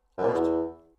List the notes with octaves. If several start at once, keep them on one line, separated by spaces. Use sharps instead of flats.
F#2
A#2
B2
E2